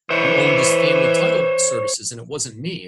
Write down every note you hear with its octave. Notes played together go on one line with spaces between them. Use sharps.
E3 C5 C#5